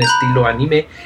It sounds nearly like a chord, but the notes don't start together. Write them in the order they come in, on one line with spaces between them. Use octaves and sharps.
A#5 G6 F#6 B5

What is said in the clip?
estilo anime,